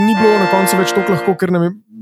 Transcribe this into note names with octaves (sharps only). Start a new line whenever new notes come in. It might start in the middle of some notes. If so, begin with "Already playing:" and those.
Already playing: A5
F3 A#3 D4 F4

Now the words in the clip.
ni bilo na koncu več tako lahko, ker nam je